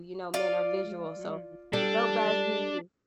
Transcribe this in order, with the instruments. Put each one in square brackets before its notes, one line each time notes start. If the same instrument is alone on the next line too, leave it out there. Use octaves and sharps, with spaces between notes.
[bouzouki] F4 D5 F5
[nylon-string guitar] G3 A4 [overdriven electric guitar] D4